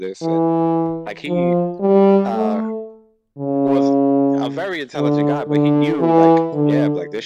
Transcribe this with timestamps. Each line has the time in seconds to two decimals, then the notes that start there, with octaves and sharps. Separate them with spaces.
0.23 E3
1.28 F3
1.80 G3
2.33 A3
3.38 C#3
4.96 D3
5.48 D3
6.00 E3
6.53 D3